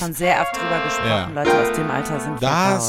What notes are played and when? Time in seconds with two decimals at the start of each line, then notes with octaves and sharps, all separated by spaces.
0.22 C#5 F5
0.53 A3 A#3 C4
1.45 A3 B3 F4 A#4 G5